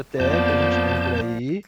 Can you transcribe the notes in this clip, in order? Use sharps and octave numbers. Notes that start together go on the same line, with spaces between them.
F2 F3 A#3 B3 D5 A5 G6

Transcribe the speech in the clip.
até que a gente tem por aí,